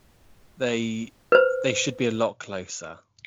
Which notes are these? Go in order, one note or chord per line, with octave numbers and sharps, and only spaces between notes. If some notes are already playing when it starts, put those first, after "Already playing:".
B4 C5